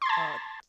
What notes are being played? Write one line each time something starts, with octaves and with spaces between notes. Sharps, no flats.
A5 C6 G#6 A6